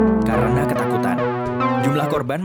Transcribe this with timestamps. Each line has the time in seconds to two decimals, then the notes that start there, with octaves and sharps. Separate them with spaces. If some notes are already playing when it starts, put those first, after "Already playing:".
Already playing: C2 A3
0.33 B2
0.76 B2
1.18 B2
1.60 C4
2.03 D3